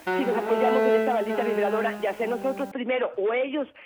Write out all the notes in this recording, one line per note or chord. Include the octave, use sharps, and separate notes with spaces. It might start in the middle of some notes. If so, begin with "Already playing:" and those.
F#3
G3
G#3
A3
A3
G#3
G3